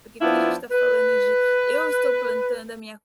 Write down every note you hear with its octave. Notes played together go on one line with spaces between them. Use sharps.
F3 B3 D4 E4 F4
B4